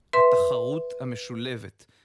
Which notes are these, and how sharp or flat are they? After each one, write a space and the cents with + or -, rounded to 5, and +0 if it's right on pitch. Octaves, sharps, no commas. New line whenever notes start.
B4 +0 E5 +0 C6 +0